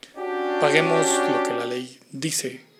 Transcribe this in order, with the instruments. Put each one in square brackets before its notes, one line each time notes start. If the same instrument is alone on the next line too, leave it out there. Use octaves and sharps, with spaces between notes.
[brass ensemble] C#4 D4 F#4 G4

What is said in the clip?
Paguemos lo que la ley dice